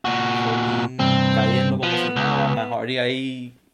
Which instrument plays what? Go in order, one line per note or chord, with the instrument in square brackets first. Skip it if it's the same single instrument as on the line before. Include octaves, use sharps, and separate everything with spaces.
[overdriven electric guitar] A#2 F#4
[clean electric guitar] G2 C3 [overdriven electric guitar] C4
[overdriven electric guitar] F3 [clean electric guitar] B3
[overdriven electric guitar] C#2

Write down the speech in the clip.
Fucking cayendo como si nada. Mejor y ahí